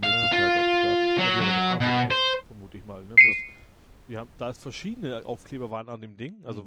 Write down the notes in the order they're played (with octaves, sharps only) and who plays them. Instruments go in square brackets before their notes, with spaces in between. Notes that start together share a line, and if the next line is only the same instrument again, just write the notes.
[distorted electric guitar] F5
F4
F#3
F#3
B2
C5
[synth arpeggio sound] C7 C#7 D#7